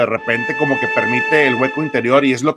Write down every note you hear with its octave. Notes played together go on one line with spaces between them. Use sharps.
A4 A5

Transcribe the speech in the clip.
de repente como que permite el hueco interior y es lo